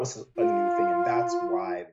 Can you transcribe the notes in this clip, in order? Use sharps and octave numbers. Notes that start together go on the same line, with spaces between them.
F4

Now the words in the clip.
was a new thing, and that's why